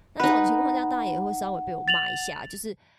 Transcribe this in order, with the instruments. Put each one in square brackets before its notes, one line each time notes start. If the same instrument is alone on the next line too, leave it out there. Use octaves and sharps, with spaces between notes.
[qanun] D#4 B4 [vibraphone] F#5 [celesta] B5
[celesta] A6 F7 F#7